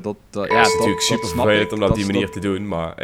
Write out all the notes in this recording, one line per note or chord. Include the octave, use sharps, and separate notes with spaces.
A4 B5 C#7